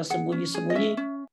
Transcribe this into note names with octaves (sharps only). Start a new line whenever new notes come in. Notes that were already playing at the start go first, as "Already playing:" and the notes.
G#4 F#5
C#4
G#4
D#5
C#4 E5
C#4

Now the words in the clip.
sembunyi-sembunyi,